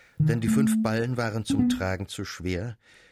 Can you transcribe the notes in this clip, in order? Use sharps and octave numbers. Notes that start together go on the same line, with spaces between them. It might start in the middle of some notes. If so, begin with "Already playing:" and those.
D#3
A3
C#4
B3